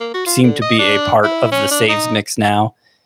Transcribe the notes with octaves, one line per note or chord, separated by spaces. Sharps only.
A#3
F#4
F4
D3
D#5
D4
E4
C#4
D4
D#4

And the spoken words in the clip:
seem to be a part of the saves mix now.